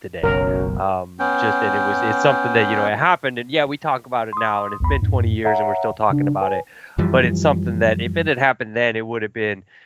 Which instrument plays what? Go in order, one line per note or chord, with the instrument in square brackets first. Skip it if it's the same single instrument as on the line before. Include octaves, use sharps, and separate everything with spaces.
[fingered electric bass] F#1 B1 [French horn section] F#2 C#5 [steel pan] A#4
[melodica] B3 C#4 G5
[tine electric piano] C6 D#6
B1 E2 B5
F2 G#2
C#5 E5 F#5 A#5
C#3 D4
B4 G#5
[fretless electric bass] F#2 E3 F3 G3